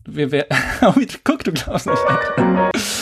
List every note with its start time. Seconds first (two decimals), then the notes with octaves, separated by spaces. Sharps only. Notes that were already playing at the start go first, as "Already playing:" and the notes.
1.88 A#4 B4 C#5 D#5 C#6
2.05 D5 D6 F#6 A#6
2.21 A6
2.37 F#3 A#3 C4
2.55 A#4 C#5 D#5 A#5